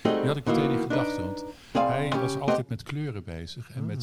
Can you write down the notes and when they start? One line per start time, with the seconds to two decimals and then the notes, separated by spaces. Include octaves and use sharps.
0.05 G3 A3 C4 D#4 F#4 G#4
0.46 B2 D#3 E3 A#3 B3
0.90 D4 D#4 B4
1.75 C2 C4 G#4 D5 F5 G#5
2.13 C#3 C#4 G4
2.48 A3 B3 C4 G4 C5 D#5